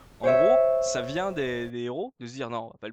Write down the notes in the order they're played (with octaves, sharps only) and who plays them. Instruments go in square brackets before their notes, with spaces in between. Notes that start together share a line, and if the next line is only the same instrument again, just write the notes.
[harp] C5 C#5 E5